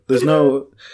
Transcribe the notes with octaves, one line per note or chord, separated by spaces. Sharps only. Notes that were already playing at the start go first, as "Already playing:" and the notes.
B4
F#4
C5